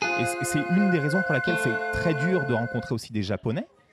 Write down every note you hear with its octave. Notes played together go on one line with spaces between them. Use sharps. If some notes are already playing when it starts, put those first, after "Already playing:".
F4 G#4 C5 F5 F#6
A3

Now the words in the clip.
Et c'est une des raisons pour laquelle c'est très dur de rencontrer aussi des Japonais.